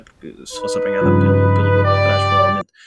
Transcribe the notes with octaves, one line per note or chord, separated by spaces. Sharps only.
D#4 B4
G2 C#3 F3
G4 D5